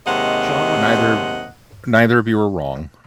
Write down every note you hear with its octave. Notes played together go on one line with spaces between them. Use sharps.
D#2 C3 G#3 D#5 F#5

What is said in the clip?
Sean, what neither neither of you are wrong.